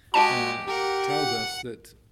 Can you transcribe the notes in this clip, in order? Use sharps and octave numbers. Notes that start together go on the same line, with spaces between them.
G#3 F#4 G4 A5
G4 A#4 F#5
F#5